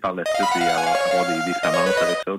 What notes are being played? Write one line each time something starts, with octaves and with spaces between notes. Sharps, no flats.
D#5
F5
B5
F#5
F5
F#5
G#5
F5
C#5
F5
D#5
C#5
B4
D#5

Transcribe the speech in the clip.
par la suite et avoir, avoir des, des semences avec ça.